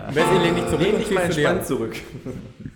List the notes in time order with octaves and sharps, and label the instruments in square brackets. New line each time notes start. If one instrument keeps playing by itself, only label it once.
[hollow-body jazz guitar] A#3 C4 F4 F#4 A4